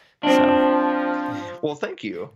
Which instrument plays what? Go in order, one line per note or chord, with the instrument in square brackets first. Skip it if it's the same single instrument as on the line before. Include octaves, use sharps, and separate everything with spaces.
[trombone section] F3 [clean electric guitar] C4 D4